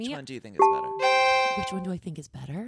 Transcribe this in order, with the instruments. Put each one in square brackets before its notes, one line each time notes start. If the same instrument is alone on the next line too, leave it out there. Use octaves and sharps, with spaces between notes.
[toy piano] G4 A5
[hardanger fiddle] C5 G5